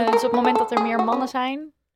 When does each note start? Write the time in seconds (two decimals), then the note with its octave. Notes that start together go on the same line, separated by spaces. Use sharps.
0.07 A4
0.13 A#4
0.34 B4
0.45 A4
0.55 A4
0.77 G#4
0.99 F#4
1.12 C#4